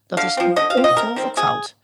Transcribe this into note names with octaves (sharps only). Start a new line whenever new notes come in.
D3 F5
F3 C4
D3 D#5
F5
F3 C4
D#5
C3 A#4
D#3 G3 C4
C3 G#4